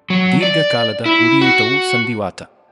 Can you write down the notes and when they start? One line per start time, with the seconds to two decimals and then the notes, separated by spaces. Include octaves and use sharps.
0.10 F#3
0.43 D5
1.06 E4
1.41 F#4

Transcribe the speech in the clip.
ದೀರ್ಘಕಾಲದ ಉರಿಯೂತವು ಸಂಧಿವಾತ,